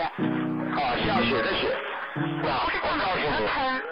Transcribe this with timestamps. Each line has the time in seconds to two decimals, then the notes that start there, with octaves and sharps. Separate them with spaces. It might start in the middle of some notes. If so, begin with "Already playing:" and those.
0.18 B2 D#3 F#3
1.00 E2 G#2
1.14 A#2 D6 B6
1.31 C#5 C#6
2.16 D3 E3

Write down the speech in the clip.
啊，下雪的雪。那我告诉你，